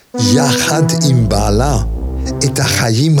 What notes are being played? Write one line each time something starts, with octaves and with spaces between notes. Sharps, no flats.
B3
E3
A1
C2
C3
G2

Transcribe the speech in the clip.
יחד עם בעלה את החיים